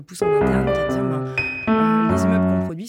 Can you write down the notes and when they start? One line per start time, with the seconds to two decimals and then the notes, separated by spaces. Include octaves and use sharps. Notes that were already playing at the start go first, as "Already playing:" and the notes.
0.22 G#4
0.41 C2
0.67 D5
0.89 C3
1.38 D#7
1.67 A3
2.09 F#2